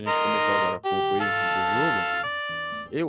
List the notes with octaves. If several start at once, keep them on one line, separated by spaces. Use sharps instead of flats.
A#4 D#5 C6
G4
A4 F5 A5
D5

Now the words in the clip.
gente comentou agora há pouco aí do jogo, eu,